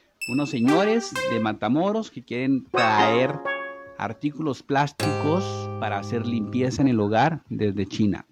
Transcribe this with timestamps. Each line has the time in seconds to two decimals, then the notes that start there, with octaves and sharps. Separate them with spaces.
0.21 E7
0.68 G4
1.15 C5
2.74 F#4 C5 C#5 D#6 E6
2.98 C#4 F4 G#4 A#5 C6
3.45 C#5
5.00 G#2 G4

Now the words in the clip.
unos señores de Matamoros que quieren traer artículos plásticos para hacer limpieza en el hogar desde China.